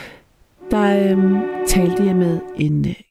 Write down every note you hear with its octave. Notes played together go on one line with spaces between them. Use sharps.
D4 F#4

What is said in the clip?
Der øh, talte jeg med en øh,